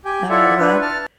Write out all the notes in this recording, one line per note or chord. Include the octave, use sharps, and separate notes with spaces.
G4 G5 G#5
E4 F4 A4 D5 E5 F#5
D4 B4
A5 F6